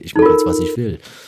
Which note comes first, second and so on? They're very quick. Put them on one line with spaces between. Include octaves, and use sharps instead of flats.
D#4 A4 F4 A#4